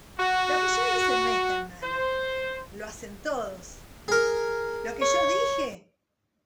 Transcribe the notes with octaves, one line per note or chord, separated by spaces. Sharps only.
F#4
C5
G#4 A#4
C#5